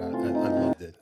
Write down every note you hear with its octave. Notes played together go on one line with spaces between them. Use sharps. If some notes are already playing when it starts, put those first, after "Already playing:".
Already playing: C3 A3
E3 F4
D#4
C3